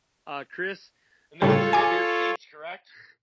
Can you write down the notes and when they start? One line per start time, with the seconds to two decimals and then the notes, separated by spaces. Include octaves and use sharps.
1.42 A2 C#3 G3 F4 A4 C#5
1.73 G#5 D6